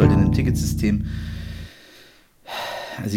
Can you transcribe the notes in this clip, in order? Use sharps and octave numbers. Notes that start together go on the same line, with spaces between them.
G#1 E2 A2 D3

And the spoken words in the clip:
halt in einem Ticketsystem. Also